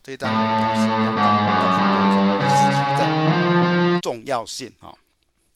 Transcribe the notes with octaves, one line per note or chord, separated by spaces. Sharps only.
A2
G#2
F#2
G2
C#3
D#3
E3
F3
F3